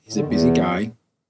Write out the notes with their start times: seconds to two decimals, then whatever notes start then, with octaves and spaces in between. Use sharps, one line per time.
0.09 A2
0.15 D3
0.20 D#3
0.26 E2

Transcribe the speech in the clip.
He's a busy guy,